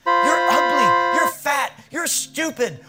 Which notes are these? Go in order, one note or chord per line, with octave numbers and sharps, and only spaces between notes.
F4 C5 B5